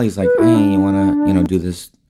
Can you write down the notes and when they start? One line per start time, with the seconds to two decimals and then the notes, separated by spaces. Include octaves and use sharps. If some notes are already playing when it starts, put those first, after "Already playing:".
0.22 B4
0.38 E4
0.55 D4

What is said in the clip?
He's like, "Hey, you want to, you know, do this